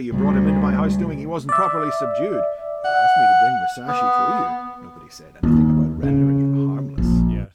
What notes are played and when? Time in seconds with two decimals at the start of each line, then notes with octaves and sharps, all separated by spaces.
0.12 D2 C3 G3 G#3
1.49 D5 E5
2.85 F#5
3.88 B3
5.43 D#2
6.03 C#3
6.98 A#1